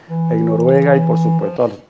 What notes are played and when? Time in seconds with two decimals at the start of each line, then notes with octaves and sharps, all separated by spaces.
0.09 E3
1.39 F3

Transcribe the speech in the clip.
en Noruega y, por supuesto, a